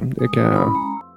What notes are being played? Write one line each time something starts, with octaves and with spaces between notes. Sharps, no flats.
G#3 D#6
E4 D#6
C#4 B5
G#3 A#5